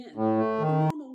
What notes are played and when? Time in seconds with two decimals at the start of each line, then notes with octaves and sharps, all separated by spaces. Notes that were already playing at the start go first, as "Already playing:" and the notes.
0.15 A2
0.37 A3
0.59 D#3